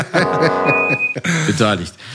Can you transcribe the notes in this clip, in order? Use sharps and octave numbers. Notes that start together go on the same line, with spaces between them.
F#2 G#3 B3
D#7